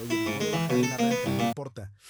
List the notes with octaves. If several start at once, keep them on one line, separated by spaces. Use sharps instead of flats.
E4
G#2
G#3
E3
B2
A4
A#3
B3
C2
A#2